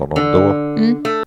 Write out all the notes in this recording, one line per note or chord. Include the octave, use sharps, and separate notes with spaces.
D3
A3